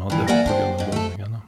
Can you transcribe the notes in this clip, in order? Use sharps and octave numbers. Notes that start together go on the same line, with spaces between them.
G2 E3
A#3 A#4 D5 E5 F#5 G#5
D4 G4 C5
F2 G#2
A3 A4